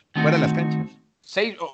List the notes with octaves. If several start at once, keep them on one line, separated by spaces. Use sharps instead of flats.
D#3 A3 C4 D#4 F#4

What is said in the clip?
fuera de las canchas. Seis,